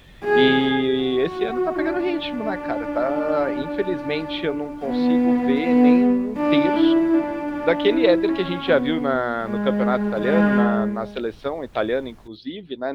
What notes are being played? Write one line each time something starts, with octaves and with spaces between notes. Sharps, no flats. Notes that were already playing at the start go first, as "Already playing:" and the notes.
G#4
F#4
D4
B3
B3
D4
E4
D4
D4
E4
C#4
B3
G#3
G#3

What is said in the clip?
E esse ano tá pegando ritmo, né, cara? Tá, infelizmente eu não consigo ver nem um terço daquele Éder que a gente já viu na, no campeonato italiano, na, na seleção italiana, inclusive, né?